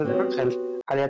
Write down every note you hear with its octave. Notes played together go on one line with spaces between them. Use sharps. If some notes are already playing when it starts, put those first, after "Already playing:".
B3 C4 F#4 G4 C#5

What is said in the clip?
el del ángel, haría